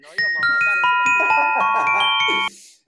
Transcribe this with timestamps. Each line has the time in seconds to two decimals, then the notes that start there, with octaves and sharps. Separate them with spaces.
0.18 A#6
0.43 F6
0.61 D#7
0.84 B5
1.06 D#7
1.30 A5
1.60 C#6
1.87 D7
2.00 G7
2.20 C#7